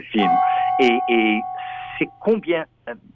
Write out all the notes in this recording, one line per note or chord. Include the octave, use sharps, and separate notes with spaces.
F#5 G5 C#6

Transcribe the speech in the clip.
film. Et, et c'est combien euh,